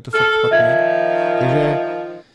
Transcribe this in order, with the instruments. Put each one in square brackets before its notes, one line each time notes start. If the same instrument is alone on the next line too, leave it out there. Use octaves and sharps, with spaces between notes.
[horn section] A4 [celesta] F6
[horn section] D#3 F3 [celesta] E5 G#6